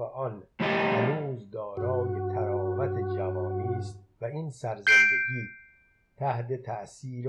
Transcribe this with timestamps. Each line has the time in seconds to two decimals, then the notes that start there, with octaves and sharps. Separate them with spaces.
0.60 A2 F3 G3 G4 D#5
1.77 G2 F#4
4.87 G6 C7 D7